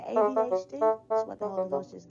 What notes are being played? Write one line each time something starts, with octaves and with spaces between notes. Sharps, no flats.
A3
G#3
A3
F#3
A3
A3
G#3
F#3
C#3